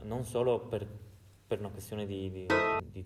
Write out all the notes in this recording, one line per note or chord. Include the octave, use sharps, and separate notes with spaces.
A3 E4 A#4 C5 D#5 E5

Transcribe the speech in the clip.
non solo per per una questione di, di- di